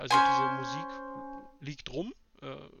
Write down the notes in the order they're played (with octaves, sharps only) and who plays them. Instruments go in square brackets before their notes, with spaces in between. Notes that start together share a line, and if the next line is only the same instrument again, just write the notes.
[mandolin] C#4 C5 G#5